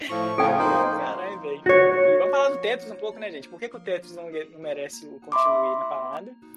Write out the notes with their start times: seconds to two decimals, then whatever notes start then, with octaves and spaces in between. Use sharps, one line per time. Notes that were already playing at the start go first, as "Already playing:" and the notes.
0.09 A2 F3 C#6
0.38 A2 C#3 F3 A4 G5
0.59 F2 A#3 D#4 C5
1.66 F#4 C#5
5.32 E5 B5 C6 D6